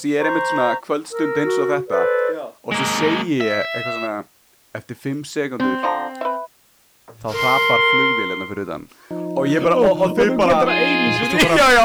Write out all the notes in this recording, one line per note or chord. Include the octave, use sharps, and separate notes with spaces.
C5 A#5 C#6
A#4 E6
F#4
A4 B4 C5 D5
G#3 A#3
E5
C4
D3 F3 A#5
B4 E5
A#4 C6
F3 D#4
F4 G#4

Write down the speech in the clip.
sem ég er einmitt svona kvöldstund eins og þetta. Já. Og svo segi ég eitthvað svona Eftir 5 sekundur Þá hrapar flugvél hérna fyrir utan. Og ég bara, og, og og þau þú bara getur að einu sinni Já, já,